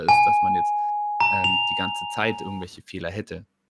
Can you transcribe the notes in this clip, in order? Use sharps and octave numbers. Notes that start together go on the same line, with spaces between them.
G#5
A#5
F7